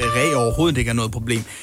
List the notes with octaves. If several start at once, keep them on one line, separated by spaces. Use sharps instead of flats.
D5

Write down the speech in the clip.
Ræ overhovedet ikke er noget problem.